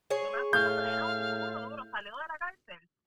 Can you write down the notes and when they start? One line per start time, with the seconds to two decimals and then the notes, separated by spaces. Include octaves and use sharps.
0.10 G#4 C#5
0.53 A2 F5 G6